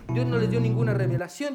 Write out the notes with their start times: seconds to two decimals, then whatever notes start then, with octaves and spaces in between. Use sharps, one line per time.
0.09 B2 E4
0.32 F#3
0.57 B2
0.80 C#3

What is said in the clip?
Dios no les dio ninguna revelación.